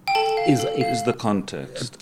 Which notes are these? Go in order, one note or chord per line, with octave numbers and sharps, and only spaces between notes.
G5
A4 A5
F5
A4
F5